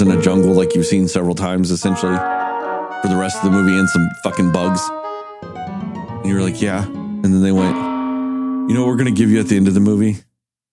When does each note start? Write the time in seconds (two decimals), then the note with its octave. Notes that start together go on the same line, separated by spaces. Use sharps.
0.06 A#3 A4 A#4
1.82 A#3 G#4
2.03 C#4 F#4
2.26 D5 A#5
2.40 A#4 F5 A5 A#5
2.60 F#3 D4 D#4
2.91 F#5
3.33 A3
3.52 F5
4.31 C5
4.62 D#4
5.03 G#4
5.42 C5
5.55 F#5
5.67 G3
5.80 A3
5.95 A#5
6.08 A#2
6.39 E4
6.60 C#4
6.73 C#4
6.94 G#3
7.56 C4 A4 A#5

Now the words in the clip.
in a jungle like you've seen several times essentially for the rest of the movie and some fucking bugs? And you were like, yeah. And then they went, you know what we're going to give you at the end of the movie?